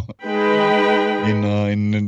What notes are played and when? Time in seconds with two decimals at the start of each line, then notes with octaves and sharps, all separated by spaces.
0.23 G#3 D#4 B4 G5 B5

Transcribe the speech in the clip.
Mhm. in, uh, in